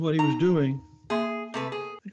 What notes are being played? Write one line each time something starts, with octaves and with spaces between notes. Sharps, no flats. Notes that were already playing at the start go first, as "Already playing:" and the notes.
D#4 A#5
A#3 G#4 E5 C6
C3 A3 B4
G#4